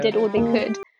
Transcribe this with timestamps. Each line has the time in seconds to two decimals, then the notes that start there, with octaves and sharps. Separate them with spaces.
0.11 F3
0.24 G3
0.37 G#3 A#3
0.59 G#4
0.65 G4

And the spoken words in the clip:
did all they could,